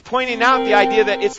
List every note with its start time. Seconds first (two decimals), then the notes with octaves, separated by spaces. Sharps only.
0.17 C4
0.52 A#4 G5